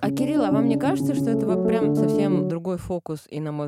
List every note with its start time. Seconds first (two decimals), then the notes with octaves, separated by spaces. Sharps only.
0.03 C#3
0.18 D4
0.36 D4
0.51 C#3
0.68 D4
0.84 C#3
1.00 C#3
1.17 C#3
1.33 A3
1.48 F#3
1.65 A3
1.81 D3
1.97 A3
2.13 D3
2.30 F#3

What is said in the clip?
А Кирилл, а вам не кажется, что это прям совсем другой фокус и, на мой